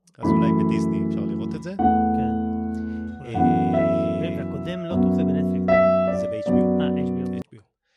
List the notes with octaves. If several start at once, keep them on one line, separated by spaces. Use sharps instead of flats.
F#2 E3 A3 B5
E2 E3 A3 F#5
F#2 E3 B3 F#5
E5
F#2 F#3 B3
E5
D5
F#2 F#3 B3 D5